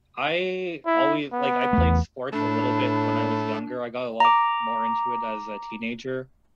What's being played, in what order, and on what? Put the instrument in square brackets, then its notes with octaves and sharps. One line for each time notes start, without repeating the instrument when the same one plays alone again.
[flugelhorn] E4
B3
[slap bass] E2 A3
[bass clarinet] A2 [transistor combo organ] A3 [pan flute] D4 [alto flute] B5
[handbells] A#5 D6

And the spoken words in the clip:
I always like I played sports a little bit when I was younger. I got a lot more into it as a teenager.